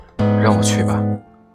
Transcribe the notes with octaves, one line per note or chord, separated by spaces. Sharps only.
G#2 B3 D4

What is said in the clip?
让我去吧。